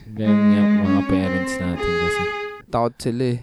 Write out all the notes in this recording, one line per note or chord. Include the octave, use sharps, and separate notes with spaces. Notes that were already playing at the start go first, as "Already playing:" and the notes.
G#3
C#4
C4
G#4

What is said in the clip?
Ganun nga mga parents natin kasi. Takot sila eh.